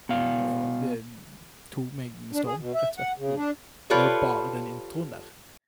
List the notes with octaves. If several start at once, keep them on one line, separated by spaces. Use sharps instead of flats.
B2 F5
D4
G#4
B2
E5
F#5
C#3
D4
F4 G4 A4 B4 C#5 D5